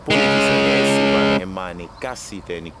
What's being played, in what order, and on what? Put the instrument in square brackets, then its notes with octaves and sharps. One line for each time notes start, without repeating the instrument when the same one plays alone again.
[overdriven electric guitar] G#3 C#4